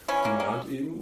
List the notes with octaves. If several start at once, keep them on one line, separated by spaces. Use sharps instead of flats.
E3 C#4
A#3
A#3